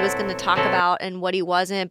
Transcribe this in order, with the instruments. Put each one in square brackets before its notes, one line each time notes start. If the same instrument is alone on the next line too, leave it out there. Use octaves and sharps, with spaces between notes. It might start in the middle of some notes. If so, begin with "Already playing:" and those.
Already playing: [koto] B2 F#3 C4 E4 A4
B2 F#3 C4 E4 A4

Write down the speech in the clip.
was going to talk about and what he wasn't.